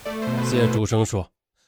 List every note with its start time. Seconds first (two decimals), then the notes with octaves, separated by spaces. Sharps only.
0.05 A3 D5
0.22 C5
0.27 B2
0.37 B4
0.49 A3 E4